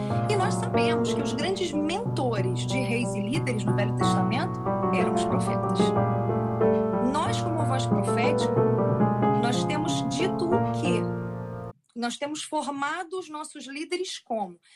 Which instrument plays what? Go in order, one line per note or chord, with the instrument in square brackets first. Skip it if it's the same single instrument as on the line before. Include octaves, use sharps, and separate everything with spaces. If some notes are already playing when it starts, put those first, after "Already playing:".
Already playing: [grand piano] C3 G#3
A#2
F#3
A#2 A#3 A#4
A3
G3
G3
B2
B2
G3
G3
B2
B2
A2 F#3 F#4
F#3
A2 G3 G4
F#3 F#4
A3 F4
F4
A#2 F#3 F#4
G3 G4
F#3 G3 G4
G#3 G#4
A#2 G3 G4
A3
G3 A3 A4
G3
A#2
A#2
G3 G#3 G#4
A3 A4
G3 B3 B4
A#3 A#4
B2 A3 A4
G3 G4
B2
G#3 G#4
C#3 G#3 G#4
F3
C#3
A3
A#2 A#3 A#4
F3